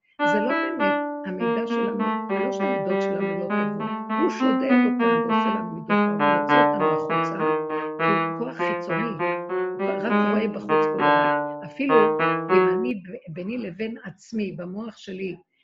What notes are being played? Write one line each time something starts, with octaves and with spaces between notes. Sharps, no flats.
D4
E4
D4
A#3
A#3
A3
G3
G3
G3
G3
G#3
A3
A3
C4
B3
A#3
A3
G#3
D3
D3
D#3
E3
D#3
D#3
E3
F3
E3
F3
F#3
G3
G#3
D#3
D3
D#3
E3
F#3